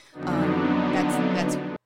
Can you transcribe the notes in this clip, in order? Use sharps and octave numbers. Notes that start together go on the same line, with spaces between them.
F2 D3 F#3 B3 D4 D#4